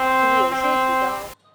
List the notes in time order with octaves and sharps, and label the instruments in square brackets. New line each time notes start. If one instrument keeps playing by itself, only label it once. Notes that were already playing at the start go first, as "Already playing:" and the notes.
Already playing: [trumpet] C4
C4